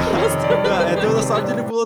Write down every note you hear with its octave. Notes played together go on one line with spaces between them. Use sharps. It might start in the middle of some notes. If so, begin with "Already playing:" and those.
Already playing: F2 D#5
D#3
C#5
C3
D5
G3
F2 C5
D#3
B4
C3
C#5
G3
A2 D5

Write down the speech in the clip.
просто. Да, это на самом деле было